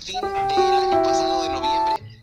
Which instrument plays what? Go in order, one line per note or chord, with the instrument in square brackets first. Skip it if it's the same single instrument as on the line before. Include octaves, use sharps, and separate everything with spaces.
[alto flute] F#5
[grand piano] G4 [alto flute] G5
[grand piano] F#4
E4
[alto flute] A5